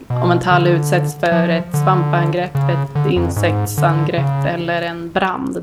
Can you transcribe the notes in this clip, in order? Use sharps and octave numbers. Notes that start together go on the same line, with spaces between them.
B2
D3
F3
D3
C#3
D3
F2
G#2
D3
C#3